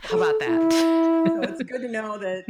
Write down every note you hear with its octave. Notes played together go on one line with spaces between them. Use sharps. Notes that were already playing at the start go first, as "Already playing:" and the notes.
A4
E4